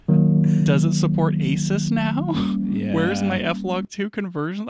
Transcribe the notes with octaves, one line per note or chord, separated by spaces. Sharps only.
D#3 F#3 A#3
G3 A#3 C#4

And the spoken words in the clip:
Does it support ACES now? Yeah. Where's my F-Log 2 conversion?